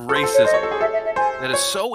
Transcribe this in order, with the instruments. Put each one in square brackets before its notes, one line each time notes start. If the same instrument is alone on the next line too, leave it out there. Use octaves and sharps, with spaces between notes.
[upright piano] A4
C5
A4
[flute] C#5
[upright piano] C5 [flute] D#5
[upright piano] C#5
A4
G#4
[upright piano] A4 [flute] E5
[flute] E5
E5
[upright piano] C5 [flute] G#5
[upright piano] C#5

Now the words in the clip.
racism that is so